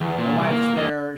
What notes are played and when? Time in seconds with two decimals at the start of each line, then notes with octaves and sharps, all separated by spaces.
0.01 E2
0.18 A#2
0.36 C2
0.51 A#3
0.76 E2 D#5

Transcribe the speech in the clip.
My wife's there;